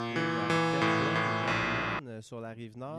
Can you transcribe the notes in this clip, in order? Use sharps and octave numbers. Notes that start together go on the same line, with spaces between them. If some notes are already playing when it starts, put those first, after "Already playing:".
Already playing: A#2
E3
E3
A2
A2
A#1